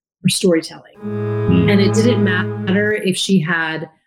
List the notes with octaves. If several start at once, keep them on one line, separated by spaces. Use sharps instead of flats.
A2 G#3